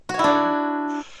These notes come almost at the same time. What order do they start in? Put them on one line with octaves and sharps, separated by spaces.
F#4 C#5 E4 D4